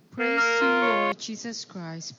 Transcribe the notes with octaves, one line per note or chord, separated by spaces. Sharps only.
A#3
A#4
F4
C#5